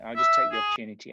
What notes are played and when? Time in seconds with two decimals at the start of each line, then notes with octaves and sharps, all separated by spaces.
0.16 E5
0.52 G#4